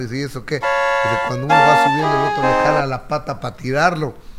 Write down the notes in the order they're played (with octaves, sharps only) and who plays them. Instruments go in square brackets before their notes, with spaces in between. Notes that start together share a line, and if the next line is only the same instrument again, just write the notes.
[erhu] C#5 [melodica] F5 A5 B5
[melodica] A#3 C#4 F5 [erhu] A5
[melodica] E4 G4 D#5 [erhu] G#4
[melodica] C4 D#4 C5